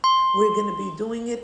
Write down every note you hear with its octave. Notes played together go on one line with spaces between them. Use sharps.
C6